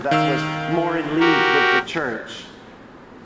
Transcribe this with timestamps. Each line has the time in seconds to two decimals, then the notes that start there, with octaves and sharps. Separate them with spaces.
0.11 D#3 F5 E6
1.20 F#4 G4 A#4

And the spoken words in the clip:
that was more in league with the church.